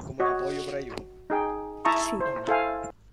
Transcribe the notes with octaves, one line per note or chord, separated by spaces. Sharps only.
F#4 C#5 D#5 F#5
D#4 G#4 G5
E4 E5 A5 A#5 C#6 D#6
C5
E4 A4 C5 F5 G#5